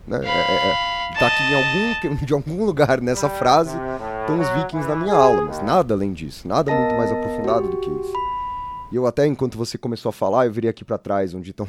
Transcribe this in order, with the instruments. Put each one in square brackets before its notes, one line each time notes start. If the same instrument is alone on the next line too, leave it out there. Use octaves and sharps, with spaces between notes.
[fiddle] F5 B5
D#5 A5
[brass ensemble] G3
C3
A2
F#3
E3
G#4
D#2
[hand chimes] B3 A#4 D#5 A5 A#6
F#4 G4
B5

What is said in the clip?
Né? É, é, é, ele está aqui em algum, de algum lugar nessa frase estão os vikings na minha aula, mas nada além disso, nada muito mais aprofundado do que isso. E eu até, enquanto você começou a falar, eu virei aqui para trás, onde estão